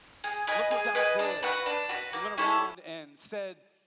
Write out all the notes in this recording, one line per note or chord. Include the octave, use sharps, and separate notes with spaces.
G#4
B4 D#5 G#5
G#4
B4 D#5 G#5
D4
F#4 B4
D4
F#4 B4
A#3
C#4 E4 A4